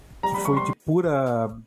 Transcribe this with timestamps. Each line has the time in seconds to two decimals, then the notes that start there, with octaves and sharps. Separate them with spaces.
0.23 G3 A#5
0.34 B5
0.38 G3
0.45 C#6
0.53 G3 C6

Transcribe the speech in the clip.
que foi de pura